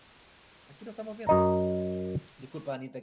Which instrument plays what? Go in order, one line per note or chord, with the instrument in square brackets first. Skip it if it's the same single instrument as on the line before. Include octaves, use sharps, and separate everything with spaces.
[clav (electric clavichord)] F#2 D#5 A#5